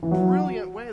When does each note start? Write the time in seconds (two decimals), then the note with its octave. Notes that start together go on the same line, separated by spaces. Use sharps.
0.03 E3
0.11 F#3